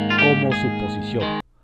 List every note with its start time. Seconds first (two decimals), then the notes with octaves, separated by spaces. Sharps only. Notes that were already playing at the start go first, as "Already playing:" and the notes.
Already playing: G#2 D#3 A#3
0.10 F4
0.18 G4
0.52 G#4
1.21 D#3 G#3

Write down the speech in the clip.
como su posición,